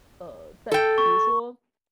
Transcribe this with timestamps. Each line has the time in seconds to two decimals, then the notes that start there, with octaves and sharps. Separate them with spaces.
0.72 A4 G5
0.98 C#6